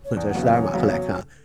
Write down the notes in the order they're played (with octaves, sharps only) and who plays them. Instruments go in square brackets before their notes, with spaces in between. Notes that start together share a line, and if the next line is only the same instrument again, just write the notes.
[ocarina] C#5
[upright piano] E2 [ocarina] D5
[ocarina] F#5
[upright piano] C#3 F#3 B3
[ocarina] E5
[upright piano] E2 [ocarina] C#5
[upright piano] C#3 F#3 B3
F#3